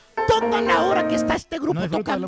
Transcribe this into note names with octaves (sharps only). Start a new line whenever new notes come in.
C4 A4
A3
A#3 A#4
A3
C4 C5
A#2
A#2 D#4 D#5
A#2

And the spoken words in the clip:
Toda la hora que está este grupo No tocando.